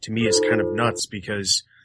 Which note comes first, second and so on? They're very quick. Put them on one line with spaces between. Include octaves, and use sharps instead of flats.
A4 C5 F4 D#4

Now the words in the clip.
to me is kind of nuts because